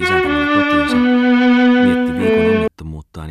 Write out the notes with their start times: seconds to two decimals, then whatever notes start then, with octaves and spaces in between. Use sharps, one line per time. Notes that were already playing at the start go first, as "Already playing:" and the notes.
Already playing: F#4
0.27 D4
0.92 B3
2.21 A3